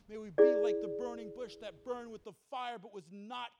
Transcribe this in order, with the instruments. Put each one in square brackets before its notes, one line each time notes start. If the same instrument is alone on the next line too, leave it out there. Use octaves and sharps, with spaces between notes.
[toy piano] E4 G#4 D5